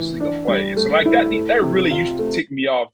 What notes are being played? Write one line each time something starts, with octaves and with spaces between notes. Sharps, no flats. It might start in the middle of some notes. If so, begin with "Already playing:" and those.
Already playing: E3
D4
G3
A3
E4
A3
C3
F4
A3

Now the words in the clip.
single play. And so like that, that really used to tick me off.